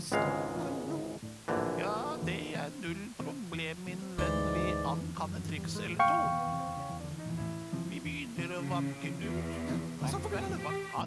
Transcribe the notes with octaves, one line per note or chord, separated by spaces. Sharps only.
G#1 C#2 G#2 E3 G#3 F5
A#1 D3 E3
D2 G#2 E3 C5 D5
F5 G5 C#6
C#3
E2
F2
G4